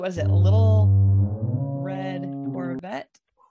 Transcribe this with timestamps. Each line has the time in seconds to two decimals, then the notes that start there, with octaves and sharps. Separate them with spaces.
0.17 G2
1.08 G2
1.20 G#2
1.31 A2
1.42 B2
1.54 C#3
2.45 C3